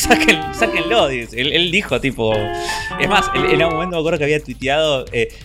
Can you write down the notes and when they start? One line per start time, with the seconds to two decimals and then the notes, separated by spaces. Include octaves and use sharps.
0.02 C4 D#4 G4
0.58 E4 F4 D5
2.32 F4 G#4
2.69 A5
2.91 F#3 D6
3.19 G5 D6
3.35 F#3 F4 F#4 E6
3.57 A4 F#5 C#6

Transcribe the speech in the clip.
sáquenlo. Él, dijo, tipo... Es más, en algún momento me acuerdo que había tuiteado, eh,